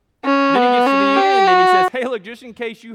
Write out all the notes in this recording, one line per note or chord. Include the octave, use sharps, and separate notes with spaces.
C#4
B3
C#4
G4
F#4